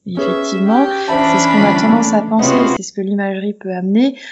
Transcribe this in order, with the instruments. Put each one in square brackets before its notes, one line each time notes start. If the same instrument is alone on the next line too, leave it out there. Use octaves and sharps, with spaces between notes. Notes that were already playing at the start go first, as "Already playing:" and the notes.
[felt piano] C#4 G#4 B4 [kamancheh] E5
[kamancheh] G4
[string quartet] E3 C#4 D4 [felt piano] C5 E5 A5 [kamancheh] B5
[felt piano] G1
A3
[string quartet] C3 G#3 F#4 [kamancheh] B3 F4 [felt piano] C#4 D#5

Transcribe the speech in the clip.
effectivement, c'est ce qu'on a tendance à penser, c'est ce que l'imagerie peut amener,